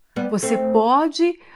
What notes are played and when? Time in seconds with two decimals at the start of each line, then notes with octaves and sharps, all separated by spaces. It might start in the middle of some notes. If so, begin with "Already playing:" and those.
0.16 G3 B3
0.43 A3 C4